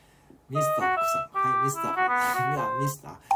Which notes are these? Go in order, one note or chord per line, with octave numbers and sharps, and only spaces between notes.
D#5
F#4
E5
G4
E4
F#4
B3
F#4
C5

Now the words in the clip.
ミスター福さん。はい、ミスターカズ。いや、ミスター、